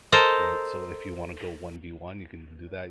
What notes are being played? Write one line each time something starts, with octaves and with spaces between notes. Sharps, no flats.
A4 A#4 C5 D#5 A#5